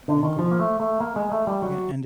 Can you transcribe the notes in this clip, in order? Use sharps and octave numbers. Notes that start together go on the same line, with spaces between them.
D3
D#3
F3
A#3
A3
A3
A#3
G#3
A3
G3
F#3